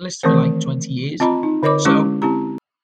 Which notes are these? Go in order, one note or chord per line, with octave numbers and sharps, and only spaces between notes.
D#3 E3 A3 C4 A#4 C5
C4 F4 D#5 A#5 B5
D#4
D3 A#4 C#5 D#5 B5 D6
G#3 C#4 E4 G4 C#6 D6
C4 E4 G4 A#5